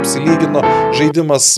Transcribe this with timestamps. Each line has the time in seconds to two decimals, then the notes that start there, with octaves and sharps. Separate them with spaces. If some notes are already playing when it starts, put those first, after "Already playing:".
Already playing: A#2 G3 A#3 C#4
0.27 G2 E3 G3 C4
0.63 E2 C3 E3 A4